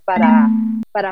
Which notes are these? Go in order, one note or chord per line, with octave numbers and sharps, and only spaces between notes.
A3
B3
A3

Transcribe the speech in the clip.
para, para